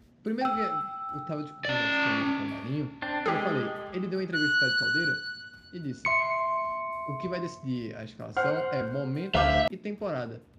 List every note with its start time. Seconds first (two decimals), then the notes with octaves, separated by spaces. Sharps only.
0.41 G5 E6
1.65 C#4 D5
3.02 C4 D4
3.26 G#3 G4 G#4
4.33 F#6
6.05 E5 C6 C#7
8.37 C5 F#5 F6
9.35 D2 E5 F5 D6 G6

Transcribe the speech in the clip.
Primeiro que eu estava discutindo antes com, com o Marinho, e eu falei, ele deu uma entrevista para o Fred Caldeira e disse, o que vai decidir a escalação é momento e temporada.